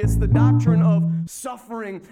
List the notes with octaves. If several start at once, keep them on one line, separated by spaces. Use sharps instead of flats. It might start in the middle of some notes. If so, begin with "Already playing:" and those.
A1
A#2 D4
E3